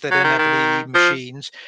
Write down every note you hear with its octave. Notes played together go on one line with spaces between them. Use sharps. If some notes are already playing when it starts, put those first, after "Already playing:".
F#3
D#3
D#3
F3